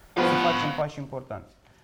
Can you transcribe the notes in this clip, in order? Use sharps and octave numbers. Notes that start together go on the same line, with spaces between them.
F3 B3 D4 F5